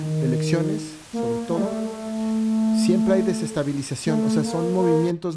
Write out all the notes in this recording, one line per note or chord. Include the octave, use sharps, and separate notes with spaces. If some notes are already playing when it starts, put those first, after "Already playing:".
Already playing: D#3
A#3
A3
G3
A3
A3
A3
A#3
A#3